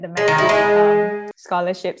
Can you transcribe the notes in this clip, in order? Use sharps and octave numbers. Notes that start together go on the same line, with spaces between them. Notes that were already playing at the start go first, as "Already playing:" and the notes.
G#3
D#3
E4
G#3